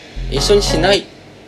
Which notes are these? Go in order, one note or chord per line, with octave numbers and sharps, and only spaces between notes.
F1
F#2 C#3
C2 C#4